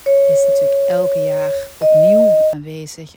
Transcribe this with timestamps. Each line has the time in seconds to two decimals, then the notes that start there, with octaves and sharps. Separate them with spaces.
0.06 C#5
1.82 D#5